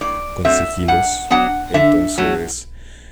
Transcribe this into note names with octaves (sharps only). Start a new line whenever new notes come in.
A2 D5
F#3 A3 C4 E5
G2 F#5
F#3 B3 D4 F#5
D3 E5
F#3 A3